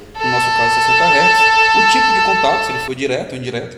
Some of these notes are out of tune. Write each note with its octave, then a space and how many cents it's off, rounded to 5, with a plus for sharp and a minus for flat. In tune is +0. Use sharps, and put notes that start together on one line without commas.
A4 +10